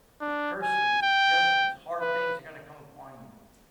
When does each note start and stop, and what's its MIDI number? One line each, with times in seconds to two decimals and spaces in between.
0.21 0.52 62
0.63 0.99 80
1.02 1.71 79
2.01 2.36 71